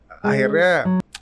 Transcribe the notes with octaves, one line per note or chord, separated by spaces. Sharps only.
G#3
F#3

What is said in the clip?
akhirnya